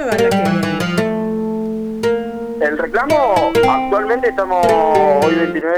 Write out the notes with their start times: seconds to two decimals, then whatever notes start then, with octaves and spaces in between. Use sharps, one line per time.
0.12 A3
0.18 A#3
0.31 G3
0.45 E3
0.63 E3
0.80 F3
0.98 A3
2.03 A#3
3.10 E4
3.36 E4
3.55 A#3
3.63 C4
4.63 A#3
4.69 A3
4.95 G3
5.22 F3